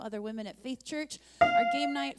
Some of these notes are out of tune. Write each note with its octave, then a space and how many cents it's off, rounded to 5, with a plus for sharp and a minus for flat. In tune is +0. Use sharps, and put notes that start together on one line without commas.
F5 -15